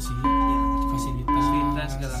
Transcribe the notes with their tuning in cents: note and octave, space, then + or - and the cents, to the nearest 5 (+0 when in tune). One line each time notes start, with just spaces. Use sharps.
C#4 +0 C6 -45
D4 -10 B5 +35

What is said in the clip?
sih. ya cuma Fasilitas, fasilitas segala